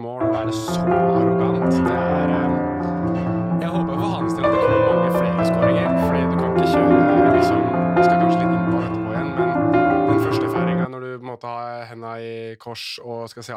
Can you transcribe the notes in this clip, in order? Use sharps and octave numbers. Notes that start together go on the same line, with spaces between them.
A2 E4
A2
F3
F4
F3 G4
A2
A2
F2
F3
D3
F2
F2
F3
A2
A2
E3
E3
A2
A2
A2 D5
C5
B4
A2 C5
F3
F3 D5
A2 E5
A2 D5
F2 E5
A4
F2
E3
G4
E3 F4
D4
F2
F4
F2
G4
F4
A2 E4
F4
A2
F3
F3 F4
A2
A2
A2
A2
E3
E3 F4
D4
A2
F4
A2
G4
A2
A2
F3